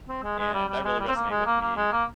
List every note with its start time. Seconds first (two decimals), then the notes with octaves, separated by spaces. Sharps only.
0.08 C4
0.23 G#3
0.39 G#3
0.54 G3
0.69 G3
0.85 G#3
1.00 G3
1.08 C4
1.15 A#3
1.30 G#3
1.46 A#3
1.61 A#3
1.76 G#3
1.92 A#3